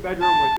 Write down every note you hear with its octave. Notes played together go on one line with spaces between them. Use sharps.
A5